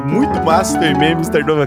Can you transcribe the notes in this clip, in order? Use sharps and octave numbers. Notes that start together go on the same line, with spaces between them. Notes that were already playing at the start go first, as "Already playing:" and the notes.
Already playing: C#3
G#3
G#5
F#2
F#5
A3 E5
D3
F#5
F#3
G#5
F#5
E2
A3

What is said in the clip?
Muito massa o teu e-mail, Mr. Nova.